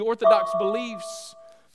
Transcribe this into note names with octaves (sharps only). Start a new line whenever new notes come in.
E5 C#6 D6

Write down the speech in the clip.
orthodox beliefs.